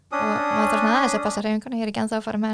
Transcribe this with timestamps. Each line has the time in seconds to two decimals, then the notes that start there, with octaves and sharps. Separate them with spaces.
0.12 C#4 D4 D#6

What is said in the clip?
og maður þarf svona aðeins að passa reyfinguna, ég er ekki ennþá að fara með